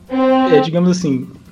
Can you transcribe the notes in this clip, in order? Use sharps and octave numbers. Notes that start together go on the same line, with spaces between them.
C4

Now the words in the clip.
é, digamos assim,